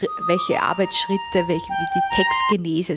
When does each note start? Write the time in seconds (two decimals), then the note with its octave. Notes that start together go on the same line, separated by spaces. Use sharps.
0.07 D#6
0.22 D#6
0.36 D6
0.51 A#5
1.10 A#5
1.70 G5
1.90 G5
2.10 A#5
2.29 C6